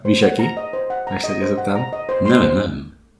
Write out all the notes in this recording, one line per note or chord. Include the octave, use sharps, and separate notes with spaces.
C5
F#5
A#5
D#5
C5
F#5
A#5
D#5
C5
F#5
A#5
D#5
C5
C6
C5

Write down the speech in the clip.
Víš jaký? Než se tě zeptám. Nevím, nevím.